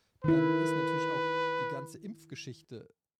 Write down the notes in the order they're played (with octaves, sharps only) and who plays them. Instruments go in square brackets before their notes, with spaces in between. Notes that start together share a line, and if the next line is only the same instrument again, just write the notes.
[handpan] D#3 E4 [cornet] B4